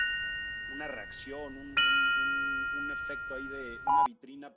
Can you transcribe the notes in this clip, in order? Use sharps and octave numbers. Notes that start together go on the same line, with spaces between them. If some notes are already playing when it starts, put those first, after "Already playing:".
Already playing: F#6 A#6 F7
F6 A#6 D#7 F#7
G#5 B5